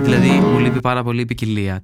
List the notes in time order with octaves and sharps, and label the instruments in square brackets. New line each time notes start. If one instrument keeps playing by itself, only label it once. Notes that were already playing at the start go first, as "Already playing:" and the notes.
Already playing: [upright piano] C#3
[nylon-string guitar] G#3
F#3
[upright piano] D#2
[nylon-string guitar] G#3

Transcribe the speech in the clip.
Δηλαδή, μου λείπει πάρα πολύ η ποικιλία.